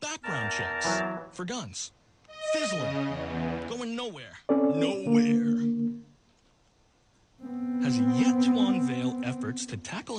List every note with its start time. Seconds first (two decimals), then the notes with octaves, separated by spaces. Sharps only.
0.23 E2 A#4 A5
0.84 E3 F#3
2.27 D#5
2.73 C#3
3.07 E2
4.49 C4 C#4 A4 D5
5.06 D3 A#3
7.43 B3 C4